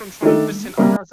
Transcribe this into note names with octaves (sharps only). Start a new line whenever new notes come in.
D#3 A3 D4 A4
C3 G3 A#3